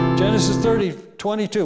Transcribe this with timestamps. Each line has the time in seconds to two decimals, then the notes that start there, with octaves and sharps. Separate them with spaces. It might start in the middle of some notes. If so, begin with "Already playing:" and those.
Already playing: C3 E3 F4 A4
0.64 C3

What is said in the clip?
Genesis 30, 22.